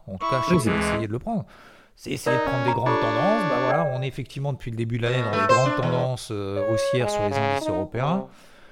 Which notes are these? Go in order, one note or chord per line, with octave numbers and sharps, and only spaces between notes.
E4 C#6
D2 E3 G#3 C4 G#4
D#4 A#4 D5 A#5
C#4
A#5
D4 F4 G4 A4 C#5
G#4 D5 G5
B2
A3
C5
D4
E2
C#5
G#3
C#3
D#4
C3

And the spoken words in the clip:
En tout cas, essayer de le prendre. C'est essayer de prendre des grandes tendances. Bah voilà, on est effectivement depuis le début de l'année dans des grandes tendances haussières sur les indices européens.